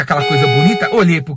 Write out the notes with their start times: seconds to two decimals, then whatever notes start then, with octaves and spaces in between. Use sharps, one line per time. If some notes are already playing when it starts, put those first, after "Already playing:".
0.17 G#4 F#5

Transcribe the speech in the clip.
aquela coisa bonita, olhei pro